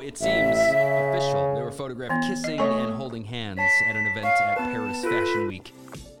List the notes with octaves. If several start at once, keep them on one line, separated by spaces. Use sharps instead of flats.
A1 E5
C#3
E3 B3
D#5
A3 C#5 D#5 G#5
C#5 A5 B6 C7
C#5 F5 C#6
B3 B4 A5
F4 A4 B4